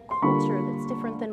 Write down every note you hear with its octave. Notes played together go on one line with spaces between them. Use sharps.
C6
D3 G3 A#3 D4 F4 B5 C#6